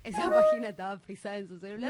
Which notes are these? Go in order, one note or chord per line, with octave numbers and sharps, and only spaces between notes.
G#5
F4
F#4
D#5